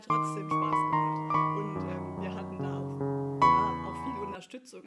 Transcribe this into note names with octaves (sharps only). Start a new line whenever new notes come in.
D#3 C6 D6
D#3 C#6
C6
B5 C#6
D#3 A#5 C6
D6
D#3 B5 C#6
F#2
F#2
C#3
C#3
E2 B5 C#6